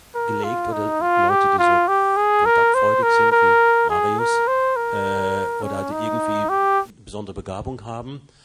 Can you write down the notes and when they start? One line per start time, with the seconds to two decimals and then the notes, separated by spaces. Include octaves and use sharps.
0.15 A#4
0.44 F4
0.72 D#4
1.01 F4
1.30 G4
1.59 F4
1.88 G4
2.17 G#4
2.45 A#4
2.74 C5
3.03 A#4
3.32 A#4
3.90 G#4
4.19 A#4
4.48 C5
4.76 A#4
5.63 C#4
5.92 D#4
6.49 G4